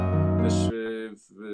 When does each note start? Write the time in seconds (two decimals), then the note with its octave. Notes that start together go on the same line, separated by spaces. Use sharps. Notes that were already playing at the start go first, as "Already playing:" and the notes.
Already playing: F#2 A#3 D#5
0.13 D#3
0.39 A#3